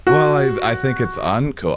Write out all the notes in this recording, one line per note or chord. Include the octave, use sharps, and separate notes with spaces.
F#4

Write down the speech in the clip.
Well, I I think it's uncool.